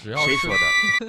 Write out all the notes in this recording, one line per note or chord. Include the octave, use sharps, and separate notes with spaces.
C#6
D6 B6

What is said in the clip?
只要谁说的？